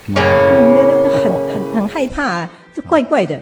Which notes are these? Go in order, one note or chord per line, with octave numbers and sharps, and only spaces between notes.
A2 C#3 A#3 C#4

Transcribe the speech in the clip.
哦，那那那很很很害怕啊，就怪怪的。